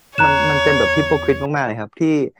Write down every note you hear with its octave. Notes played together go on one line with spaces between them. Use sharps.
E2 C#5 A#5 F#6 E7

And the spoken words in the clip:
มันมันเป็นแบบ hypocrite มากๆเลยครับ ที่